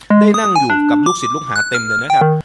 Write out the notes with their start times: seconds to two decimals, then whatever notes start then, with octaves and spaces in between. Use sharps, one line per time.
0.10 G#3
0.34 D#6
0.56 G#5
0.70 D4
1.06 D6
1.56 F#6
1.75 F6
2.10 G5
2.21 D#3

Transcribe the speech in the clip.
ได้นั่งอยู่กับลูกศิษย์ลูกหาเต็มเลยนะครับ